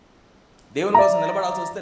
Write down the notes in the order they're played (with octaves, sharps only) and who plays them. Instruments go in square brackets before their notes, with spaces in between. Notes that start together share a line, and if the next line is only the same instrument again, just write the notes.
[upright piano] D5 E5 A#5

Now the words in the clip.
దేవుని కోసం నిలబడాల్సి వస్తే